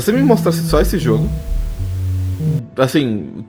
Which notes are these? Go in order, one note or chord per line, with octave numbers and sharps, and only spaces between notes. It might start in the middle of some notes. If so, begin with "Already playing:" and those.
E3
G1
D#3
B1
D#1
F#2
D#3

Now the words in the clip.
você me mostrasse só esse jogo, assim,